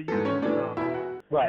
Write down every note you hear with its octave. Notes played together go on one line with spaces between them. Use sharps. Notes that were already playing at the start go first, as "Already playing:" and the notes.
G#2 E3 A4
C#4 C#5
A2 E3 D4 D5
E2 B2 E4 E5
F#4 F#5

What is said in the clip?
YouTube stuff. Right.